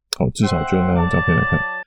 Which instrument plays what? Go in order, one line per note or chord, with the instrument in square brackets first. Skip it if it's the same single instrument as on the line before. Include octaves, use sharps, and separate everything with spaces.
[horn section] C4 C5 E5 F#5
F#3 D5 A5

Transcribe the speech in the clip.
好，至少就那张照片来看，